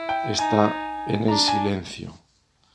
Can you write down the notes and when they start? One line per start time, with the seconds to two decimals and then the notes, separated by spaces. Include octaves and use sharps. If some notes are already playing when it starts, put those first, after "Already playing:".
Already playing: E4
0.09 G5
0.38 D#4 G#5
1.28 D4 A#5
1.48 G#5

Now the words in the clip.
está en el silencio.